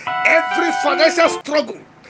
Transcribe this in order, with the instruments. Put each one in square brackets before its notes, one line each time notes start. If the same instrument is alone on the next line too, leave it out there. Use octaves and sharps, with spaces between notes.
[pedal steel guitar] E5 B5 [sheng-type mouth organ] F#5
[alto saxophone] G5
F4
[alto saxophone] F4 [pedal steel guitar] A4 C6